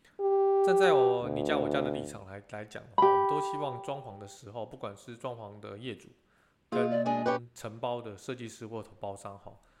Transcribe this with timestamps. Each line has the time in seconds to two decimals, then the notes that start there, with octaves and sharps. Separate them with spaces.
0.20 G4
1.23 D2
2.98 G4 B5
6.72 A#3 F4 G#4 D#5
6.91 D5
7.06 G#3 D4 G#4 G#5
7.26 C#4 G4 B4